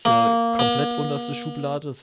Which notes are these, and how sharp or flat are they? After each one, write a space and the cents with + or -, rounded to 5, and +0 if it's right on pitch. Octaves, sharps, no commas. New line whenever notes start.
A#3 -10
A#3 +45